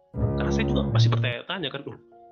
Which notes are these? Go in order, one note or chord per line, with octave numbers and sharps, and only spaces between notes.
C#2
A#2